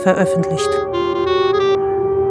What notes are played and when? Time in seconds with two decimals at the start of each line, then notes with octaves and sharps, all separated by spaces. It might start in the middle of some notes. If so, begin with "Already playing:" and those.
Already playing: C#5
0.58 G#4
0.93 F4
1.14 F4
1.26 F#4
1.53 G#4
1.60 G4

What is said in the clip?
veröffentlicht.